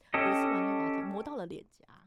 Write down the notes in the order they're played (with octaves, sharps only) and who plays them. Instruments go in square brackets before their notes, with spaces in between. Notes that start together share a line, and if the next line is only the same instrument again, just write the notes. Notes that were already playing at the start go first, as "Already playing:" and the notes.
[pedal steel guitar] C#4 G4 A4 D#5